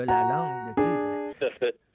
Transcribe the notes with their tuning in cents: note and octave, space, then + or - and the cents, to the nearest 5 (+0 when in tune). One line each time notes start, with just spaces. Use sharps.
F#4 +0 A#5 +0
D4 +0 G#4 -10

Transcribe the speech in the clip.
la langue. Tu sais, ça- Tout à fait.